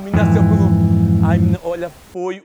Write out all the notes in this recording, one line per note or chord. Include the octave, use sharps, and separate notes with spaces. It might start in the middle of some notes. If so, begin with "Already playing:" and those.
F2 G#2 E3